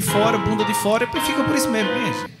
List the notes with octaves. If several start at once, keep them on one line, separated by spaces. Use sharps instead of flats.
C4 E4 G#4 A#4
A#5 D6
C4 C#4 D#4 C5
D#4 F4 B4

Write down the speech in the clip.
fora, bunda de fora e fica por isso mesmo. Minha gente.